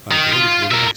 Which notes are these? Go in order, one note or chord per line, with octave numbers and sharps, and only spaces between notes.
D#3
F4
A#4 E5